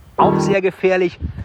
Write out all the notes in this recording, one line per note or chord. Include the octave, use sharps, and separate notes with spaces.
F2 D#3 G3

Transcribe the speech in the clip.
auch sehr gefährlich